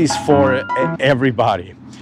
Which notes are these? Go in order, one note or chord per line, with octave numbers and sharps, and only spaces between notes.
G#5
G2
F6
B5
E3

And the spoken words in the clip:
is for everybody.